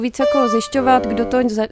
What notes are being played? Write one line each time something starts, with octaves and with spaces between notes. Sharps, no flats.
D5
G2